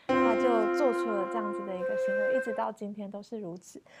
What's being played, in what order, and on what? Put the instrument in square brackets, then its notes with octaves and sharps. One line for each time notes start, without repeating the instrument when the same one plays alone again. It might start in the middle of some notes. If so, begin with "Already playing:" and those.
[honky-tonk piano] C4 [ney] F4
[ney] C5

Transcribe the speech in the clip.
他就做出了这样子的一个行为，一直到今天都是如此。